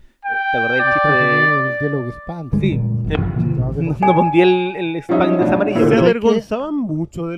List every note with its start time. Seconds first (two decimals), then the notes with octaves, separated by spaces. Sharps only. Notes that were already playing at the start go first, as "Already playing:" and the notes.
0.25 G5
0.80 D5
2.53 G2 D3 G3 G#3
2.72 A#2
3.04 G1 F#2
3.18 G2 C3 E3 F3
3.33 A#2 C#3 E3 A#3
3.57 A1 B2
4.03 G#5
5.09 F3 G3 C#4 D#4 C#5 E5
5.39 A1 B2 D4
5.54 C#5
5.75 A#2 E4 A#4 C5